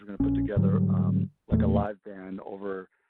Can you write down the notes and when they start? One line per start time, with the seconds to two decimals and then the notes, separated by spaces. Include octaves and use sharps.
0.20 A#1 C#4
0.56 G#2 D3 F#3 G3
1.52 E2 A#2 A3